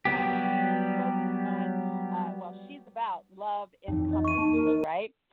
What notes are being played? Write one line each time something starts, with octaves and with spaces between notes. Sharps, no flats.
F#3 G3 B3 G4
F2 E3 D#4 C#5 G5
D#4 C#5 D#5
C#6 D#7
A#3 D#4 A5
A#4
C5 D#5